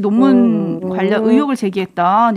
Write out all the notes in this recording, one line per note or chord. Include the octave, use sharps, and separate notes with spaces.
G3
E3
F#3
A3